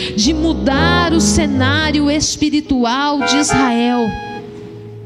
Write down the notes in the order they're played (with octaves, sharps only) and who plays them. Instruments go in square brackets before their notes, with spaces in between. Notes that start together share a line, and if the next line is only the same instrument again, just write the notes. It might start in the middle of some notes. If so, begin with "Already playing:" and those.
[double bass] C2
E2 C#4
D#2 G#3
G2
D#2
[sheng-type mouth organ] B4 F5 G5
G#4 A4 F5 G5
G#5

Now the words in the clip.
de mudar o cenário espiritual de Israel.